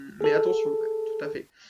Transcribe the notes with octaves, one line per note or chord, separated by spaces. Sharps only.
G#4 A4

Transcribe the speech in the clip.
mais attention, ouais, tout à fait.